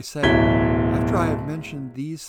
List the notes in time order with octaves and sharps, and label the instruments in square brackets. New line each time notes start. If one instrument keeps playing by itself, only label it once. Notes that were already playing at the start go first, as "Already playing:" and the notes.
[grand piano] D1 B1 E3 G#6 B6 G7